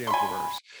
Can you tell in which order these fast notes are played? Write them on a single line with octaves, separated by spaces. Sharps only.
C6 B5 G#5